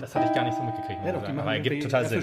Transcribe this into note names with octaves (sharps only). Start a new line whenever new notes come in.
D#4 E4 D#5 G5